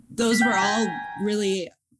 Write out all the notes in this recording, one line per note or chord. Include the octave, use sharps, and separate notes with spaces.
F6
B6
G5
A#5
G#5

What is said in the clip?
those were all really